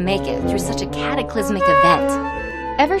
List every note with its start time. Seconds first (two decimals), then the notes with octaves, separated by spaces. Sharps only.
0.03 C#3
0.38 F2
0.61 C#3
0.88 D3
1.34 C#4
1.59 C#5
1.96 C#4
2.23 A5